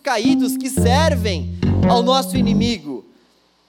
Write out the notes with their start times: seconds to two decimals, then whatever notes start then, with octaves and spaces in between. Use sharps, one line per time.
0.25 C4
0.77 F2
1.62 F#1
1.83 F#3
2.35 G1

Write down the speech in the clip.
caídos que servem ao nosso inimigo.